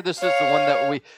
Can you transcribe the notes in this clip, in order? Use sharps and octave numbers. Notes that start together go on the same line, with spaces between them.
C#5 F5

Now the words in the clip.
This is the one that we